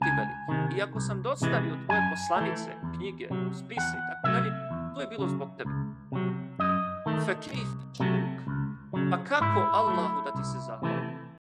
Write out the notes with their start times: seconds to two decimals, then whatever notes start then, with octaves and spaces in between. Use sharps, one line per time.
0.01 C#2 G#5
0.48 C3 D#3
0.95 C2
1.42 C3 E3 G#3
1.89 F#2 G#5
2.36 E3 A3
2.83 E2
3.30 C3 F#3
3.77 E2 F#5
4.24 C3 F#3 A3 E5
4.71 E2
5.18 C#3 F#3
5.65 C#2
6.12 C3 F#3
6.59 F#2 D#5
7.06 D#3 A3
7.53 C2
8.00 C3 F#3 A3
8.47 C#2
8.93 C#3 F#3
9.41 G#2 E4
9.87 F#3 A3
10.35 C2
10.82 C3 E3 A3